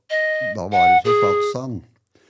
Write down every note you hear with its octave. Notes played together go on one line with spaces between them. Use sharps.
D#5
F#5
G#4